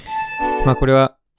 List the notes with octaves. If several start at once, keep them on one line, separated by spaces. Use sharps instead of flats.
A5
B3 D4 F#4 A4